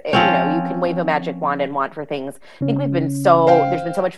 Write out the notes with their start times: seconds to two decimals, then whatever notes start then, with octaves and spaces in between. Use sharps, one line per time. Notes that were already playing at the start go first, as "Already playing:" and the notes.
0.13 F3 C4 C#4
2.61 C#3 C#4
3.47 C5 F5 G5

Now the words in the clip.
eh, you know you can wave a magic wand and want for things. I think we've been so there's been so much